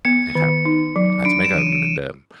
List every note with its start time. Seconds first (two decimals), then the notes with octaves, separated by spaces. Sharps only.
0.05 B3 C#7
0.35 D#3
0.65 D#4
0.96 F#3
1.25 D4 D7
1.44 E7
1.56 E3 D#7
1.73 D7